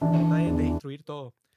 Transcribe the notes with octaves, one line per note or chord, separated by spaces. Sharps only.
E3 D4
E2